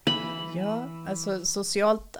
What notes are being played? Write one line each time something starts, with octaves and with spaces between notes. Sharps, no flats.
E3 B5